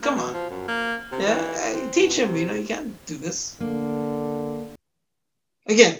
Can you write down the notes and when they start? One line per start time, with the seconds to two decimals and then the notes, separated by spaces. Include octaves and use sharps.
0.03 A#3
0.16 B2
0.34 F3
0.50 F#2
0.68 A#3
1.12 C3
1.26 E3
1.73 C4
1.99 B2
2.24 C3
3.60 D3 A#3